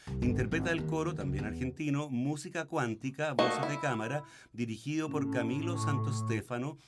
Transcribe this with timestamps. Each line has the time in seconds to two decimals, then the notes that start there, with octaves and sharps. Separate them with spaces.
0.07 C2
0.22 G1
0.39 A#1
0.52 G#1
0.65 E3
0.78 D#2
1.21 C#2
1.38 E2
3.39 A3 A#3 F#4 D#5
3.63 E4
5.05 A2 C#4
5.75 C#6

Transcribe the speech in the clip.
Interpreta el coro, también argentino, Música Cuántica, Voces de Cámara, dirigido por Camilo Santos Stefano